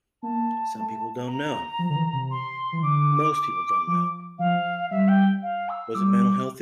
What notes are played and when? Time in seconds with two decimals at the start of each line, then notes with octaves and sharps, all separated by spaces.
0.23 A#3 A5
0.75 A3
1.27 A#5
1.79 F3
1.90 D3
1.96 E3
2.13 C3
2.31 C6
2.72 E3
2.83 D3 D6
3.35 D6
3.87 F3
4.39 F3 F5
4.91 G3 E5
5.08 G5
5.43 F5
5.69 E6
5.95 G3 D6